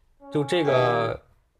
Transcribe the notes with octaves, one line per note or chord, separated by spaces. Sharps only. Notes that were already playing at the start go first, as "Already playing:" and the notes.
C#4
D#3 A#3 E4 G4 A#4 E5